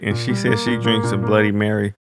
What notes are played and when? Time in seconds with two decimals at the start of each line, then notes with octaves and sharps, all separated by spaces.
0.11 A#2
0.29 G3
0.47 A#3
0.67 A#2
0.85 A#3
1.03 A#2
1.22 A#3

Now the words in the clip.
And she says she drinks a Bloody Mary